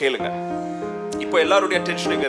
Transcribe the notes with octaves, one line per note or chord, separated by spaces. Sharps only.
F3 F4
D#4
G#3
D#4
D#4
F3
G#3 D#4 G4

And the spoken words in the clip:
கேளுங்க. இப்போ எல்லாருடைய டென்ஷன் இங்க